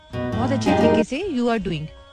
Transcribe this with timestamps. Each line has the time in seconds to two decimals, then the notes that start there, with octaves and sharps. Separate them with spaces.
0.13 B2
0.32 A2
0.66 A2 D4 D#4 F4 G4 G#4
0.81 D#4 A#4